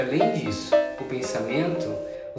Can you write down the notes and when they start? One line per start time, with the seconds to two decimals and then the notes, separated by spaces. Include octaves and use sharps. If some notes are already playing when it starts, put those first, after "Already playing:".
0.20 G#3 D#5 F5
0.46 C4
0.72 D#4 D5 E5
0.98 D#3
1.24 G#3
1.50 C4
1.75 D#4